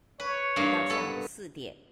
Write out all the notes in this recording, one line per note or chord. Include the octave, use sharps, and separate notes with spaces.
B4 C#5
G2 A#3
B3 A4